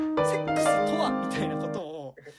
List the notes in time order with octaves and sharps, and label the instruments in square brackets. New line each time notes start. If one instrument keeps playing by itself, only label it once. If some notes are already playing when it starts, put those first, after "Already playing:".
Already playing: [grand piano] D#4
[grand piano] D#3 [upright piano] B4 D5
[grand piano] D#4 [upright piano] F5
[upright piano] D#5
D5 F5
[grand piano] G#3
C4
D#3